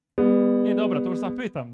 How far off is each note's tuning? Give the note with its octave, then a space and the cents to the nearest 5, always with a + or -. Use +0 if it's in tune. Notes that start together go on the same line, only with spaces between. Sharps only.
G3 +45 B3 +0